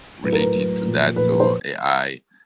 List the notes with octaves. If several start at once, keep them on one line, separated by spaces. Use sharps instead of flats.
A2 F#3 B4
A#4
B4
A2 F#3
A#2 F3
A#2 F3 B4
B4
C5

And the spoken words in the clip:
related to that. So AI,